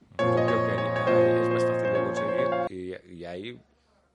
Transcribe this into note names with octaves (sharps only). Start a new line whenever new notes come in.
A#2 F3 C4 F4 C#5
D#5
C#5
C#5
C#5
A#2 F3 C4 F4 C5 D#5
C5
C5
F3 A#3 C#4 F4 C#5
C#5
C5
C#5
F5